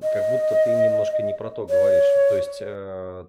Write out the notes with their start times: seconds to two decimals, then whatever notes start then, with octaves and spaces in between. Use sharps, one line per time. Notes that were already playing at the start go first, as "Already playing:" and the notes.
0.03 D#5
1.69 C#5